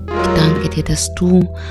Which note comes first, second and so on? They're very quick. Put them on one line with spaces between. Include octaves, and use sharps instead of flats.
G#4 F4 G#3 A#4 F#3